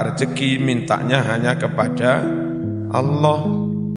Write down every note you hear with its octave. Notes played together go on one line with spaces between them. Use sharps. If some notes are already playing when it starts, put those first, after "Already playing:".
Already playing: C#3 E3
B3
E4
C#3
E3
B3
E4
G#2
D#3
G#3